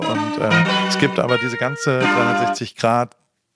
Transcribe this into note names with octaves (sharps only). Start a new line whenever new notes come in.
D#4
D4
E3 A#4 D#5
F#3 B4
A#4
G3 D4 F4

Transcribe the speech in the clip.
Und ähm, es gibt aber diese ganze 360 Grad